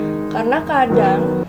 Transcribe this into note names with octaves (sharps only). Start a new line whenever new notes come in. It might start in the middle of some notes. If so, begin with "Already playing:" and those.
Already playing: D#3 G#3 D#4
D#3 F#3 B3